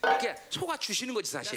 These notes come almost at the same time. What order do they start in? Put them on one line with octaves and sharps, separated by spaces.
B4 G5 C#5